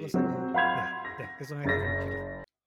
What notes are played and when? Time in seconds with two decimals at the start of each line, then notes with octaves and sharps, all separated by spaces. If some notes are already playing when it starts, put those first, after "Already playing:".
0.14 F#3 C4
0.54 F5 F#5 B5 C6 G#6 F7
1.05 A#6
1.65 F#1 A6 A#6